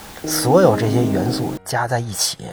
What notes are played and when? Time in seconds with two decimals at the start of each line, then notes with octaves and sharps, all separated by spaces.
0.24 D#3
0.45 C4
0.64 G#3
0.86 C3
1.05 D#3
1.27 C4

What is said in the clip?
所有这些元素加在一起，